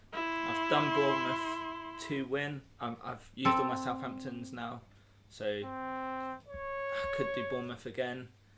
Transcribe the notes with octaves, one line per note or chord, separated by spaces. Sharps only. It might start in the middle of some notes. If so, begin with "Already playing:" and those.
E4 C6
C4 A4
C4
C#5